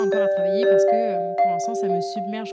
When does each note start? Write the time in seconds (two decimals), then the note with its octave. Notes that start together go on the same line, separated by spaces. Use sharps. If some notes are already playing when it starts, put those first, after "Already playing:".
Already playing: G4
0.12 D5
0.37 D5
0.63 D5
0.88 F5
1.14 F5
1.38 F5
1.64 F5
1.89 F5
2.16 F5